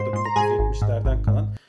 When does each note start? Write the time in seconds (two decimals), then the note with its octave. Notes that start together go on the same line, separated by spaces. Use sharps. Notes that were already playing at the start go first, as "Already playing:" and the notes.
Already playing: G#2 C5 C6
0.13 G#2 C6
0.25 A#5
0.36 G#2 G#4 G#5
0.59 G#1
0.82 G#2
1.05 G#1
1.27 G#2